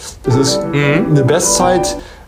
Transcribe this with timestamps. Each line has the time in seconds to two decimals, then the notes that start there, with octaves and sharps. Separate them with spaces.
0.25 G4
0.30 E3 A4
0.46 G3 B3
0.63 E3
0.79 G3 B3
0.95 E3 G4
1.11 G3 B3
1.27 E3 A4
1.43 G3 B3 B4
1.59 B2 G5
1.76 B3 D4